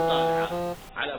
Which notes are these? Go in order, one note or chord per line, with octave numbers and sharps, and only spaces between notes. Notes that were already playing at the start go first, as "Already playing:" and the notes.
Already playing: E3
F3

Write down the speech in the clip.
طالعة. على